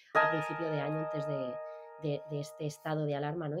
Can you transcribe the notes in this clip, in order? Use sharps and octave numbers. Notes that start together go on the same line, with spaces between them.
A#4 D#5 G#5 A5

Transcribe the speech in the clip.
a principio de año antes de, de este estado de alarma, ¿no?